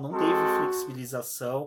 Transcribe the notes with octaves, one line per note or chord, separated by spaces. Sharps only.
G#3 C4 F#4 A4